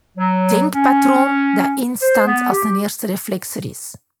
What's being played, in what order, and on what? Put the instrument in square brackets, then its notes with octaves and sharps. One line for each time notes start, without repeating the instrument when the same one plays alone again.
[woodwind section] F#3
C#4
C5
B3
G4